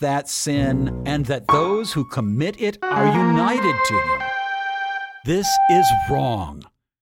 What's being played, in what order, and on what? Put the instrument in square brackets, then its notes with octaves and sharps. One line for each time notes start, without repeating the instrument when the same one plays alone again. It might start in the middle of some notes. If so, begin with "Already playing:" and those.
[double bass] B1
[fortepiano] C#6
[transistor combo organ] F#4
G#3
A#3
C5
G5
[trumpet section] G5